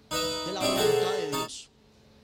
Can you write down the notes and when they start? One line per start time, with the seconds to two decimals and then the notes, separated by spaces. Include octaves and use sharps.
0.11 D#4 B4 D#5 E5
0.61 C4 D4 E4 G4 D#5 C#6
0.76 G#4 A4 C5 F#5 A5 A#5
1.32 C#4 D#4 A5